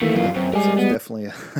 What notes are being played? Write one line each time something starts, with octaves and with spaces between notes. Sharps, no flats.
D#3 E3 A3 A#3
F#2 F4
F#2 C4
G3 G#3 A#4 G#5
B3